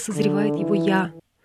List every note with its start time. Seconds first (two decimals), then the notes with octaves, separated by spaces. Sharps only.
0.14 D3
0.57 E3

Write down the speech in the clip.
созревает его я,